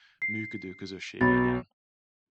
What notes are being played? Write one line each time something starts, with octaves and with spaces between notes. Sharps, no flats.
C7
B1 B2 B5 A6